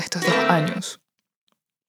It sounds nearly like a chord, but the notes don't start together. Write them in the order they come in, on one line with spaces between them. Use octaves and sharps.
F#4 B4 A#3 A3 C4